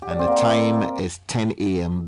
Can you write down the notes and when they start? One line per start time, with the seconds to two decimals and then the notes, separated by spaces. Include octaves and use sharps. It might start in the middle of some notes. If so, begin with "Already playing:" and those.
0.02 G4
0.11 D5
0.19 C4
0.28 A#3